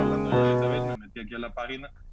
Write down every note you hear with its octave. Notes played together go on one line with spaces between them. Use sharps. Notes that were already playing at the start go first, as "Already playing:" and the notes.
Already playing: D#2 C#3 G#3 G#4
B2 B3